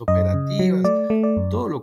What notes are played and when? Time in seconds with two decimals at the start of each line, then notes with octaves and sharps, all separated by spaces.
0.08 F#2 D#5
0.34 C#3
0.59 F#3
0.84 A3 D5
1.10 A3
1.23 D5
1.37 F#2